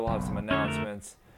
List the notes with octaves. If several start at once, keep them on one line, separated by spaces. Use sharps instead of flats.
F#1 B1
F2 D3 C#4 C#5
A3 A#4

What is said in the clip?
We'll have some announcements.